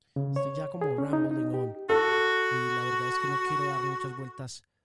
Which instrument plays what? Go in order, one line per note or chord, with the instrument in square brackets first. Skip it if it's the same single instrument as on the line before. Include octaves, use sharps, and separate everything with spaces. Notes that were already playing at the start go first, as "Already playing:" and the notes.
[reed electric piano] C#3
C#5
G#4
C#4
D#4
D#4
G4
[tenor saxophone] F#4 [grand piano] A4